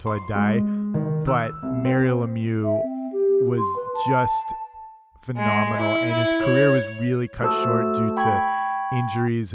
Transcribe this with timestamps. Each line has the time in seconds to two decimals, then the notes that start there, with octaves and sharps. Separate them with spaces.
0.07 C6
0.35 G#3
0.94 D#3
1.27 E6
1.62 C2
1.85 C4
2.64 E5
2.83 C4
3.12 G4
3.58 C6
3.76 B4
3.94 A5
5.37 G#3
5.77 E4
6.10 E4
6.43 C#5
7.41 A3 F#4 A4 C5 A5 E6
8.17 G5 B5 C#6 G#6